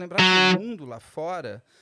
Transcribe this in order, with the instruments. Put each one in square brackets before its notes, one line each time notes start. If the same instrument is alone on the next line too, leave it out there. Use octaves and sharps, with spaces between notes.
[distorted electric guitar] F#3